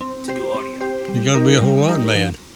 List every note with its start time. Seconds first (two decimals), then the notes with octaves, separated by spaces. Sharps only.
0.01 C4
0.28 G4 C5
0.54 C4
0.81 G4 C5
1.08 G3
1.34 D#4 G4 A#4
1.62 G3
1.88 D#4 G4 A#4
2.15 F3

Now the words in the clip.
to do audio. You got to be a whole lot mad.